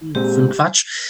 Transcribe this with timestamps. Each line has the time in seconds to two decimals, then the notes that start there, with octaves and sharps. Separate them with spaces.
0.15 A#2 G#3 C4 G4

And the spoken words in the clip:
für einen Quatsch,